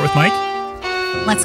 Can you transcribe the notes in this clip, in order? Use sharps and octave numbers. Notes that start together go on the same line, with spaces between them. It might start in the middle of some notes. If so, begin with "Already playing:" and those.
Already playing: G4
F#4